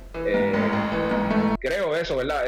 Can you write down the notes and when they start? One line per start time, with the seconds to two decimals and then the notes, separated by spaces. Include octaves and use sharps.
0.14 E3
0.34 G#2
0.54 A1
0.73 A1
0.92 E3
1.11 G#2
1.30 A3